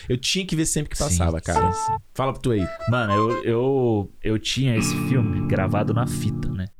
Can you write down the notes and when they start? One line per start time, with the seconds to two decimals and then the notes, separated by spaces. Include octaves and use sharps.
1.56 A4
2.58 E5
2.79 E5
2.92 F6
3.09 C6
3.28 C5
4.77 F#2 A#2 D3